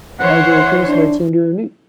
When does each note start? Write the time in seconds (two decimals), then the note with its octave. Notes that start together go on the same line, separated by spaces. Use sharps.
0.20 E3 C5 C#5 F#5
0.88 D4